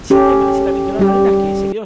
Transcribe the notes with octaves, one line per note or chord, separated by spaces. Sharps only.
C#4 G4 A4
G3 G4